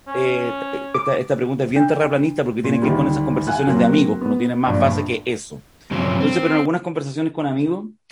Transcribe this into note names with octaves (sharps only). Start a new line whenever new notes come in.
C#4
D6
D4
A#2
D2 D#3 G3
F5 G#5 F#6
F#3 A#3 C4
B3
A#1 G2
G2 C#3 F3 F#3 C4
C4